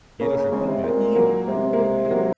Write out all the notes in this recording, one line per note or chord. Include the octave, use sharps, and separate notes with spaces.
C#3 A#3 C#4
C#3
C#3 G#3 C4
C3
A#2 G#3 C4
F#3 A#3
C3 G#3
A#3
G#3
G#3
F#3 A#3